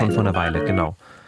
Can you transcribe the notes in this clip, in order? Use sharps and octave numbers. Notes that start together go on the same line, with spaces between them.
F3 G#3 F4 F6
A#4
F5 F#5 D#6 F#6 G6
D3 A3 C#5 A#5
E4 C#6